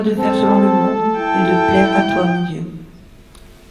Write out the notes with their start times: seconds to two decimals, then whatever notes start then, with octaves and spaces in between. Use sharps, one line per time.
0.17 C4 A4
1.18 E4 G5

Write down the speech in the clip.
de faire selon le monde, mais de plaire à toi, mon Dieu.